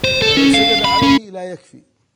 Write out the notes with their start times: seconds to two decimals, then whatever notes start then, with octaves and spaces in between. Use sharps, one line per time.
0.04 C5
0.22 A4
0.37 C#4
0.54 F5
0.84 B5
1.02 C#4